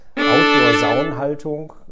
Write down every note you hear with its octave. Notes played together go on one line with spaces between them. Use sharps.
D4 A4